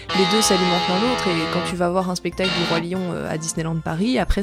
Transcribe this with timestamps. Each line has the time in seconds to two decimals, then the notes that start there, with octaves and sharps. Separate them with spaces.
0.10 E3 G#4
2.45 D2 A#4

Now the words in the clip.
les deux s'alimentent l'un l'autre. Et quand tu vas voir un spectacle du roi Lion euh, à Disneyland Paris, après